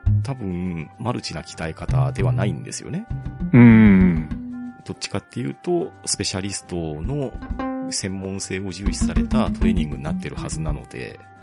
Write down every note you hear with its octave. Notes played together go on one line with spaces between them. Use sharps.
G#2
C3
B2
C#3
D3
F3
F#3
F#3
G3
A#3
B3
B3
B3
C#4
C4
B3
C4
B3
A#3
A#3
A3
G#3
A3
A#3
B3
F#3
E3
D#3
D3